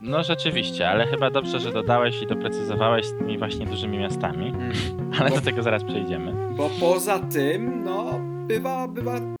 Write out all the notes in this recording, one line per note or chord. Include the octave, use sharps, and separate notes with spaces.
C#3 C5
F3 C4
C#3 A#4
G#4
F3 C4 F4
A#4
C5
A#4
A#2 G#4
F#3 A#3 C#4
A#2
F#3 A#3 C#4
F#2 F#4
C#3 F3 A#3
F#2
C#3 F3 A#3
G#2 F#4
F3 C4
G#2
F3 C4
C#3 F4
F3 C4
C#3
F3 C4
A#2 F4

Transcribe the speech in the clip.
No rzeczywiście, ale chyba dobrze, że dodałeś i doprecyzowałeś z tymi właśnie dużymi miastami, mm, ale Bo- do tego zaraz przejdziemy. bo poza tym, no, bywa, bywa